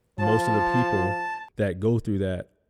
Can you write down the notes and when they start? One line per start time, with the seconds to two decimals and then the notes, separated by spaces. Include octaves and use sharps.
0.19 F3 A5